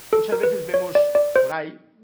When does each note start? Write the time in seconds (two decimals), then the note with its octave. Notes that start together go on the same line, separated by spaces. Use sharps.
0.13 A4
0.32 A#4
0.43 B4
0.74 C#5
0.95 D5
1.15 D5
1.36 C5